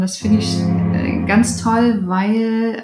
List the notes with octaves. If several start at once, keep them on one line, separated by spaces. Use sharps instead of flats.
F2 G#2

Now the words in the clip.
das finde ich äh, ganz toll, weil